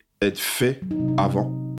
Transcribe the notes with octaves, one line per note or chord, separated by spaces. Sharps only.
F#3
D#4
C3
D#4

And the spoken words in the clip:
être fait avant